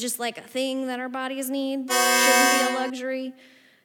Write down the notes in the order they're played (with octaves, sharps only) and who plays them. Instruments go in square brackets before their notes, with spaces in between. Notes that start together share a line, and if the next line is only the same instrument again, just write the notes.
[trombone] B3 [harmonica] F#4 C5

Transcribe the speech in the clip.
just like a thing that our bodies need, shouldn't be a luxury.